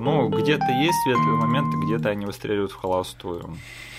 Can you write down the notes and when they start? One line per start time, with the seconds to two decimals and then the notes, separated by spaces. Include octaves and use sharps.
0.06 D#3 G3 C4 A4
0.33 A4
0.61 G5
0.89 A#5
1.15 D#3 A#3 C6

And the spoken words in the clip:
ну, где-то есть светлые моменты, где-то они выстреливают в холостую.